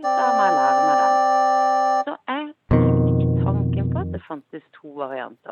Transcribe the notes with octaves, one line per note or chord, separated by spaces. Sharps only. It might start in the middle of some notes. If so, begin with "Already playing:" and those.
C4 D5
F2 B2 D#3 B3